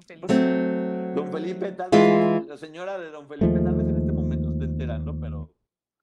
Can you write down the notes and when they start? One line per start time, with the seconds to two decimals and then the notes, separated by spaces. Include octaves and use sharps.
0.29 F#3 A3 C4
1.92 E3 G#3 E4 F4
3.41 D#2 F3 G#3 A3